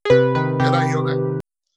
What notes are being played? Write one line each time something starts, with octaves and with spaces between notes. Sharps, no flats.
G#4
C3 B4
D#3 B4
C3 G4